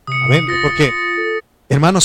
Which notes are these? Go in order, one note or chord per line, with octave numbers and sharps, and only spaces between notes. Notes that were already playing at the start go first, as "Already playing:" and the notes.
C3 D#6 C#7
F4 A6 A#6 C#7
A4